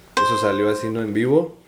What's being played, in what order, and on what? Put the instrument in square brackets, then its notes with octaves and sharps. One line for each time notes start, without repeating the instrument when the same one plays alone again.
[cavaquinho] C5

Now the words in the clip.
eso salió así, ¿no? En vivo.